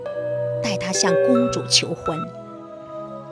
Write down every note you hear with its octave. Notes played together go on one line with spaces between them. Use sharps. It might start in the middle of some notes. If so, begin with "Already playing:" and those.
D5
G4
C#5
E6
E6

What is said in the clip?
带他向公主求婚。